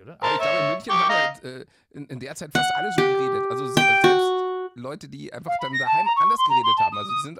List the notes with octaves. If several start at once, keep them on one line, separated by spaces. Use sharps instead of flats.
A#4 C5 A5
C#5 E5
G5 C#6 D6
D#5 F5 A#5
F#5
G4
G5
F#4
F5
B5
A#6
A5
A#5
C#6
C6
A#5
C6
A5
D#6
D#6